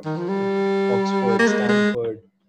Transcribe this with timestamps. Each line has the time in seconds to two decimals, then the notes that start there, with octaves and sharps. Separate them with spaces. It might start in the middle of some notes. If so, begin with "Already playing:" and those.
0.05 D#3
0.17 F3
0.29 G3
1.39 A#3
1.48 G#3
1.69 G#3